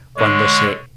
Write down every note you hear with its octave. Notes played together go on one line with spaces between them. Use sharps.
D3 G#3 C#5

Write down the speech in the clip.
cuando se